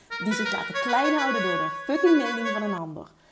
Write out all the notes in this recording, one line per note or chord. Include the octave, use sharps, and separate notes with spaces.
A#4
B4
A#4
C#5
B4
C#5
B4
C#5
C#5
B4
C#5
B4
C#5